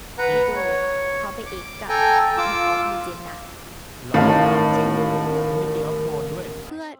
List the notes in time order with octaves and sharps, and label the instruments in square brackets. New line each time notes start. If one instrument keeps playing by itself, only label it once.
[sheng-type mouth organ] B4 F#5 A#5
C#5
D6
A4 G5 G#5 A#5
F4 D6 E6
[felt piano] A1 F5 A5 [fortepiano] A2 [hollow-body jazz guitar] D#3 [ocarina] A#4